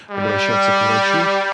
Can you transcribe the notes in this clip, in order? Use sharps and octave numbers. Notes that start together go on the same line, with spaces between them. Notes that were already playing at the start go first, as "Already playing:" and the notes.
G3